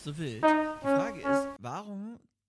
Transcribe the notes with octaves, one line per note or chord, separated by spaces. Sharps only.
D#4
C#4
C#4